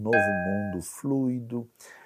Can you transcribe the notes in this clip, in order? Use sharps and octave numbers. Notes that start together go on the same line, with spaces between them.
D#5 G5 G6 G#6 D#7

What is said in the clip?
novo mundo fluido,